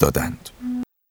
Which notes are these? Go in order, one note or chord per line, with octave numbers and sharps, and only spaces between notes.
B3
B3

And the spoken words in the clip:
دادند.